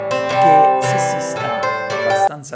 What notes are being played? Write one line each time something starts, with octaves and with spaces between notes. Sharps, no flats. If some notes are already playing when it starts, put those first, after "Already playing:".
Already playing: A2 E3 G3
C4
C3 E3 G3
C3 E3 G3
A2 G3 A4
C5
A2 G3 D5
G5